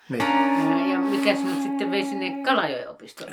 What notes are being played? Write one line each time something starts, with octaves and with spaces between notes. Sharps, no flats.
C#4 D4 F4 A#4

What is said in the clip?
Niin. Ja mikä nyt sitten vei sinne Kalajoen opistolle?